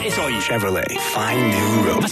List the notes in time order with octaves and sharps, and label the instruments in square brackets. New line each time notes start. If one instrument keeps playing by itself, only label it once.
[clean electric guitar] A#4
G4 A#4
[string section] A#3 D4 E4 [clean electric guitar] A5 C6
[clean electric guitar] G#3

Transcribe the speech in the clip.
es hoy. Chevrolet, Find New Roads. Más